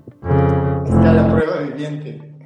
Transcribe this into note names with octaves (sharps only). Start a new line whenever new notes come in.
F2 C#3
F1 E3